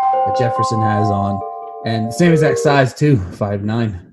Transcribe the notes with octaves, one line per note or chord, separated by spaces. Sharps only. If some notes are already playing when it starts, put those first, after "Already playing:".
Already playing: G5 C6
C5
C5
C6
G5
F5
D5
A4
A4
F5
D5
A#4
G4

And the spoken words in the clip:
that Jefferson has on, and same exact size too, five nine.